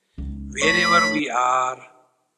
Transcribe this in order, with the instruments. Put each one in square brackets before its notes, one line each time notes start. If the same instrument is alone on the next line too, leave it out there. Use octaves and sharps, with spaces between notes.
[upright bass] C#2 D#4
[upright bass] D2 F3 [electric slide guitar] A2 C#5 [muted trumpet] B5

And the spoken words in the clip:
Wherever we are,